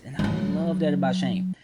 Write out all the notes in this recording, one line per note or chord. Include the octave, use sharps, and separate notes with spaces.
F3
F#3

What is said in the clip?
And I love that about Shane.